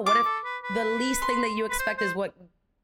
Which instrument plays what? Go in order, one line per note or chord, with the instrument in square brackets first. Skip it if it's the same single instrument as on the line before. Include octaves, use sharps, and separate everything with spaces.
[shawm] F4 [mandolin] D6
[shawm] A4
B4
B4
[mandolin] C6
[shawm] B4
C5
C5